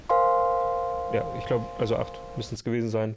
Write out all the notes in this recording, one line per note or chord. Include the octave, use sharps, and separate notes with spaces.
A#4 C5 F5 G#5 C6